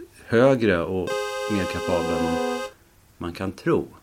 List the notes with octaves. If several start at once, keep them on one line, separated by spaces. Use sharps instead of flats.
G#4 C5
B3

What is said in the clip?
högre och mer kapabla än man, man kan tro.